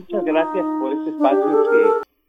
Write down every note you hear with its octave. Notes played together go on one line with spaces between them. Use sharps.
F4
D#4
D4
G4
G#4
A4
A#4
A4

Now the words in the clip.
muchas gracias por este espacio que